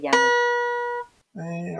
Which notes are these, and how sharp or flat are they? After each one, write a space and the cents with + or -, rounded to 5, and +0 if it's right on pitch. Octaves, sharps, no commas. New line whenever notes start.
B4 -40